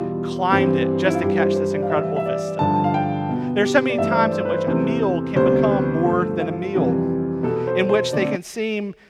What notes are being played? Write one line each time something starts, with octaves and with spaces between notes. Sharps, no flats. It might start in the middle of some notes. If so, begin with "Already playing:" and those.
Already playing: E2 B2 G3 F4
G2 E3 G3 C4
E4
F4
G2 E3 G3 G4
C5
C5
D5
F5
A2 E3 G3 E5
E5
D5
G2 D3 F3 A5
F5
G5
B2 B3
G4
D5
G2 E3 A3 E5
C5
D5
C5
B4
C5
E2 C3 E3 A3
D2 C3 G3 B3 C5
B4
G2 F3 A3 A4
F4
F2 C3 E3 G3
B2 B3 A4
C5
C5
D3 A3 C4 D5